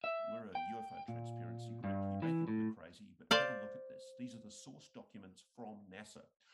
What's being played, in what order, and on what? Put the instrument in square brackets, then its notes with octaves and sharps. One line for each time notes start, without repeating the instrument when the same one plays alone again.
[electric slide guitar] E5
G5
A#2
G2
E3
A2
[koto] C5 D5 F5